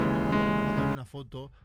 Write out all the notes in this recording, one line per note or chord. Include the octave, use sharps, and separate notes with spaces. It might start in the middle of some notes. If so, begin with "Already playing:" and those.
Already playing: D#2 C#3 E3 G#3
G#3
C#3